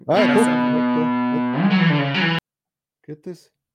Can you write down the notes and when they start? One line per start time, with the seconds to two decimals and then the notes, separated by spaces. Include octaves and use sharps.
0.17 B2
1.62 G#3
1.71 F#3
1.79 E3
1.90 D3
1.98 C#3
2.14 F#3
2.21 E3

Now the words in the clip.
Ah, doch, einfach... ich habe da. Was? Geht das?